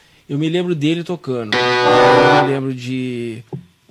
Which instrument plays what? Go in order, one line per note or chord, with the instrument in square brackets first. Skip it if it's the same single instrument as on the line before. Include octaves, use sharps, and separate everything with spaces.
[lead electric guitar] F#4 B4
[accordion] D#3 B3 D4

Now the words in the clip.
Eu me lembro dele tocando, né? Eu não me lembro de...